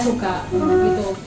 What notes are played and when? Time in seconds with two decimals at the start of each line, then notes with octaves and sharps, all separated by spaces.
0.51 F#4
0.59 D#4
0.67 F#4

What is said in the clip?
suka Hmm. gitu